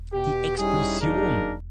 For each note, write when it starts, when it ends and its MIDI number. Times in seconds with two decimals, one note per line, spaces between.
0.13 0.55 47
0.13 0.55 67
0.58 0.98 55
0.58 0.98 61
0.58 0.98 63
0.58 0.98 64
0.58 0.98 67
0.58 0.98 68
1.00 1.54 54
1.00 1.54 58
1.00 1.54 62
1.00 1.54 63
1.00 1.54 68
1.00 1.54 70